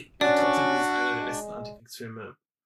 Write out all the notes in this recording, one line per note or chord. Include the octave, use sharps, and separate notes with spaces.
C#4 D4 F#4 D5
G#3